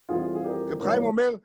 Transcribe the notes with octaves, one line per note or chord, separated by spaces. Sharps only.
F2 E3 G3 F4 G#4
G#4
G4 A#4
G#2 E3 G3 A#3 A#4 C#5